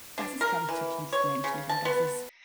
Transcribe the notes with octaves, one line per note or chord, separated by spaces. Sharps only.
D4
A#4
E3
C#5
C#3
A5
B3